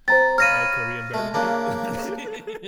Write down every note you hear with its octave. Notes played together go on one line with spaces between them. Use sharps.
C4 C5 A#5 A6
C#5 F5 B5 F6 A#6 D#7
G#3 A3
C#3 A#3 D4